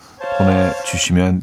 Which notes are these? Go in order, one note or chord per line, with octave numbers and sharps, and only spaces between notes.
C5 C#5 F5 A5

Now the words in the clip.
보내주시면